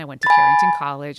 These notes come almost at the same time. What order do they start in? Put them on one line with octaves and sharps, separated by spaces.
A6 B5 G#5